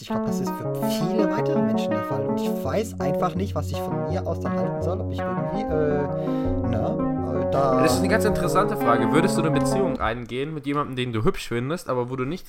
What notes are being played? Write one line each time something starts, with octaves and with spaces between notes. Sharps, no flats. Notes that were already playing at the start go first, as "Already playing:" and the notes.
A3
F#3
D#4
C#3
A3
F#3
D#4
C#3
A3
F#3
D#4
C#3
A3
F#3
F#2
F#2
F#3
D#3
F#2
F#2
F#3
D#3
F#2
F#2
F#3
D#3
F#2
F#2
F#3
D#3
C4
F#2
F#3
D#3
C4
F#2
F#3
D#3
C4
F#2
F#3
D#3
C4
F#2
F#3
D#3
C#3
C#3
C4
A3
C#3
C#3
C4
A3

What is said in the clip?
Ich glaube, das ist für viele weitere Menschen der Fall. Und ich weiß einfach nicht, was ich von mir aus dann halten soll, ob ich irgendwie, äh, na, äh, da. Das ist eine ganz interessante Frage. Würdest du eine Beziehung eingehen mit jemandem, den du hübsch findest, aber wo du nicht